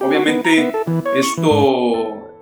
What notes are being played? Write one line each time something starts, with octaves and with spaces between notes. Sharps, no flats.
G4
F#4
B3
A#5
B3
A4
E3
C#5
C#6
E3
G#2